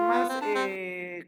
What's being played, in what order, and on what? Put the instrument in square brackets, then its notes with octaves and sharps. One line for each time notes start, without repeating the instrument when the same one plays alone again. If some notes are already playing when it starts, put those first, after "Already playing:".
Already playing: [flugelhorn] F4
[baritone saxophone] B3
C4
D4
C4